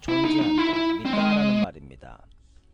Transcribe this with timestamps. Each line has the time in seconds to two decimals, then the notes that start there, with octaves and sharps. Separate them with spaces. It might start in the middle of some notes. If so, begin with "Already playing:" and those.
0.09 E4
0.25 D#4
0.41 D#4
0.58 E4
0.73 E4
1.05 C4
1.13 G#3